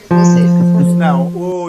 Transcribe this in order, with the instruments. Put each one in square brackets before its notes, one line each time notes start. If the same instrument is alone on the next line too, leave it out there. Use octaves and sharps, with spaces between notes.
[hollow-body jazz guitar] F3